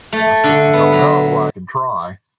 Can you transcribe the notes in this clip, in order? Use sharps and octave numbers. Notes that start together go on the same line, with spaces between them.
A3
D3
B3
F#3